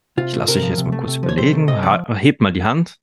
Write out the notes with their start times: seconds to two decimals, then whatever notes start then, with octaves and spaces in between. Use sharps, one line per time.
0.17 C3 F4
0.33 A3
0.48 C3 A#4
0.62 F3
0.78 C3
0.92 A3
1.08 C3
1.23 F3
1.29 C#5
1.38 C3 C5
1.53 A3
1.68 C3 D#5
1.83 F3 D5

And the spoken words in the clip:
Ich lasse euch jetzt mal kurz überlegen. Hebt mal die Hand.